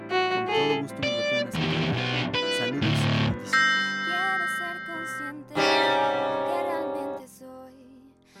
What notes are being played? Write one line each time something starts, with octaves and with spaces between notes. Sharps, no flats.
F#4
G#4 A4
D5
E2 D#3
B1 B3
B4
D2 A2
E6 G6 A#6 C7
G#2 G3 C#4